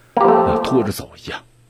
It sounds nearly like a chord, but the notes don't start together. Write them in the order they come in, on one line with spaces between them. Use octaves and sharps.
A#3 G4 F3 A3